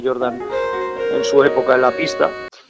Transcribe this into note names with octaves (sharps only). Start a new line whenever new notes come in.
F4
F#4
G#4
A#4 C5
F#4
A#4 C5
C#5
F#4 D#5
C#5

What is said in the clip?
Jordan en su época en la pista.